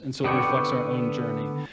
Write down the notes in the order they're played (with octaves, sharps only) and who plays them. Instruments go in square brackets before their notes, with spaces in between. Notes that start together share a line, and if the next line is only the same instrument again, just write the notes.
[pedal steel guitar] D3 B3 D5 G5 C#6